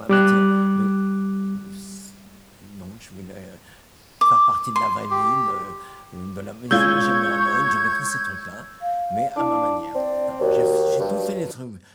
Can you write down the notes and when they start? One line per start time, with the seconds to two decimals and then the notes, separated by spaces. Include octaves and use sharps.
0.09 G3 D6 F#6
4.21 D6
4.76 C6
5.10 G4
6.71 G#3 C#4 F4 C#5 E6 G6 G#6
8.82 F5
9.36 D4 E4
9.95 C4 D5
10.41 D#2 F#4
11.00 G2